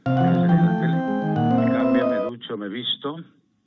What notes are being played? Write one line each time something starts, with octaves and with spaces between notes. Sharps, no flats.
C3 F5
F3 F#5
F5
F3
E3 G5
A3
E3
C4
G#3
D#3
A#2 F#5
C4
E5
C4
B3 E5
B3
D#5
B3